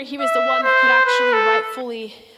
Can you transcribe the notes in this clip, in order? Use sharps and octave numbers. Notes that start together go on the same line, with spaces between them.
E5
C5
B4
A4